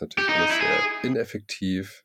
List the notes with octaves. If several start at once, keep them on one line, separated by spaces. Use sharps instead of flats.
G4
D#4
D#4
E4
G#4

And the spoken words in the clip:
natürlich alles sehr ineffektiv.